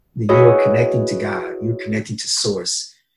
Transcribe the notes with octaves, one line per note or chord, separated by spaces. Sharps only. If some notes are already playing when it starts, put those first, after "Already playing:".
E4 F#4 G#4 B4 C#5 D#5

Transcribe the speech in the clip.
then you are connecting to God. You're connecting to source.